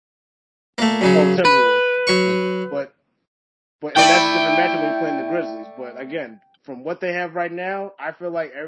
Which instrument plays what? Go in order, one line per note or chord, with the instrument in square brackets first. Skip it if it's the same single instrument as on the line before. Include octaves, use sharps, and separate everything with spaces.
[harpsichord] A3 A#3
F#2 C#3 F#3
[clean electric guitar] B4 [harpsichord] B5
[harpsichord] F#3 C#6
[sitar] A3 D5 [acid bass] E4 [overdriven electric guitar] G5